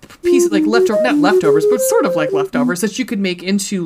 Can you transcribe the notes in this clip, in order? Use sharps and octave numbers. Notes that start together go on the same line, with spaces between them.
F4
D#4
F#4
D#5
D4
F#4
G#4
G#4
C5
C5
G4
B3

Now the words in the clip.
pieces like leftover not leftovers, but sort of like leftovers that you could make into